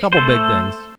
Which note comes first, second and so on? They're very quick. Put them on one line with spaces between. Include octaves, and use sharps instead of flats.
C5 A4 A3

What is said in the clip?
couple big things.